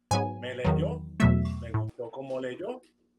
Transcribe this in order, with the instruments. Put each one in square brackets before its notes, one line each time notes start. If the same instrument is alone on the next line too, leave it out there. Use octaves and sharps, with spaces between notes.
[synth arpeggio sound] G#2 F#3 B3 G#5
E2 D#3 F#3
E2 B2 F#3 A3 E5
A2